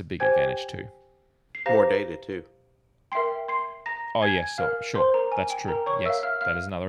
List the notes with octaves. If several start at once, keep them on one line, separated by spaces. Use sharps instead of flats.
G4 C5 G5 G#5 G#6
C7
G4 C5 F5 A#5 A#6
A#4 E5 G5 C6 C7
C6 C7
A#5 A#6
G#5 G#6
A#4 F5 F6
C5 C6
A#4 A#5
G#5
G5
A#4 A#5
C#5 C#6
A#4 E5 F5 E6
F5 F6
F5 F6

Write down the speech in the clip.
a big advantage too. More data too. Oh, yes, so, sure. That's true. Yes, that is another